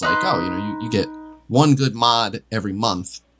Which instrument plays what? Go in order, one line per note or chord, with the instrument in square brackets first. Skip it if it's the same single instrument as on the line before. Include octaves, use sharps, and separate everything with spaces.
[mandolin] D#4 B4 C6